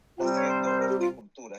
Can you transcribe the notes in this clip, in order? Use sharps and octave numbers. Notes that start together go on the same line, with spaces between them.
C3 G3 C4 F4
C#5
C5
C5
A#4
G4
F4